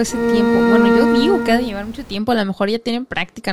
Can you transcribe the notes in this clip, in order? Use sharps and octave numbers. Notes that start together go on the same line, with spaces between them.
A#3 A#4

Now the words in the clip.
ese tiempo. Bueno, yo digo que ha de llevar mucho tiempo, a lo mejor ya tienen práctica,